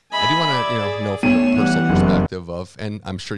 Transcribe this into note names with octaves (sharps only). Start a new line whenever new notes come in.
D#5 E5 G#5 B5
D5 E6 G#6
G#4
A3 B3 C#5 C7 D#7 E7
E3 G3 F#5
F#1